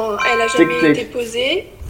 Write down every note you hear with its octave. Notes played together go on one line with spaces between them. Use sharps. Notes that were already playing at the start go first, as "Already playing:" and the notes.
C6 E6 G6 D7
G6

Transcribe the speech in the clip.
elle a jamais Tic, tic. été posée